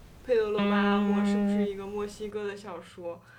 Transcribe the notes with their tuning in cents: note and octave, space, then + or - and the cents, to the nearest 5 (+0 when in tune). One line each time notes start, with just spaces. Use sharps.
G#3 -40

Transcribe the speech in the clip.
佩德罗巴拉莫是不是一个墨西哥的小说，